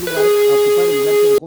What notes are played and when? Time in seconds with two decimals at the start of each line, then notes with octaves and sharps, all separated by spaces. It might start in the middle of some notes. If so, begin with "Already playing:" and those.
0.07 B4
0.16 G#4